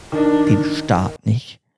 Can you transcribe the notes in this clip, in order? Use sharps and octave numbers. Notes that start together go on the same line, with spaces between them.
D#3 D4